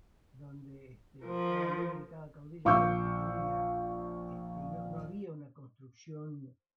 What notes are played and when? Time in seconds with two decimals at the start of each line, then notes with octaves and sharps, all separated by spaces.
1.23 F3 A#4
2.65 A#1 F5 C#6 D6 E6 G6